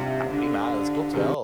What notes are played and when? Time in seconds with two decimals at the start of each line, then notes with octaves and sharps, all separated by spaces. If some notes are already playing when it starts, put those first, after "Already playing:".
Already playing: G#2 C3 G3 D4 F4
0.29 D3
1.13 C3 D#3 G#3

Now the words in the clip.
Nou, prima, dat klopt wel.